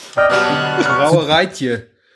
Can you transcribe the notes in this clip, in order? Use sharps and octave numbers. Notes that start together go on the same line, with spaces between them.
D5 D#5 G5 F6
B2 F#3 G3 B3 F#6
D3
C#6 F6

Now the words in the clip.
Brauereitje.